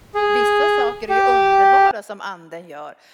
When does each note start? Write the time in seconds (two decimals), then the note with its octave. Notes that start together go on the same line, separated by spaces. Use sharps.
0.15 G#4
1.09 G4